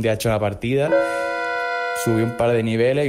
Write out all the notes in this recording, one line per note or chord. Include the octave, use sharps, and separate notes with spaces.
E4 B4 C#5 F5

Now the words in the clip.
día hecho una partida, subí un par de niveles,